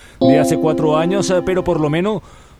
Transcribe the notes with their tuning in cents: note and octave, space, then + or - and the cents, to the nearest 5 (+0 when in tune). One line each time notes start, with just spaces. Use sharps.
C4 +10 F4 -40